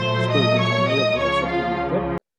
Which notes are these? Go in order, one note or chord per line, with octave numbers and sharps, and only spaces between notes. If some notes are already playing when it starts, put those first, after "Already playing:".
Already playing: A#2 F#3 A3 C5 C6
D#5 D#6
C#5 C#6
D#5 D#6
C#2 C#3 F3 C#5 C#6
F4 F5